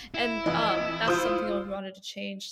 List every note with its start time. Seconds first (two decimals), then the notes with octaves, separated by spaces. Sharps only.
0.14 E4
0.46 F2 E3 D#5
1.07 F4 C5 D#6 E6